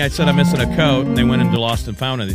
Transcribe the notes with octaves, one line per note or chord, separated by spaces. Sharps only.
F3
D#2
C#3
A#3
F3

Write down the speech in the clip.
I said I'm missing a coat, and they went into Lost and Found and They